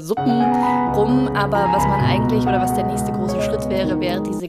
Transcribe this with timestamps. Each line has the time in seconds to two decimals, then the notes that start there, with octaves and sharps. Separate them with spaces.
0.17 C#3 F#5
0.29 F#5
0.40 B3 G#5
0.52 A#5
0.63 B3 B5
0.87 C#2
1.09 C#3
1.33 C#2
1.54 F3 A#5
1.66 G#5
1.78 C#2 B5
1.89 B5
2.00 B2 A#5
2.24 B3
2.46 B3 F#5
2.69 G#3
2.92 C#2
3.15 G#3
3.29 C#5
3.38 C#2 D#5
3.61 B3
3.84 D#3
4.07 G#3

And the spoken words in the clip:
Suppen rum. Aber was man eigentlich oder was der nächste große Schritt wäre, wäre diese